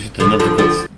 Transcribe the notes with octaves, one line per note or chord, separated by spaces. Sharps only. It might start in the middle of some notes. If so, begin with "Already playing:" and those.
D3 F3
D3 F3
D3 F3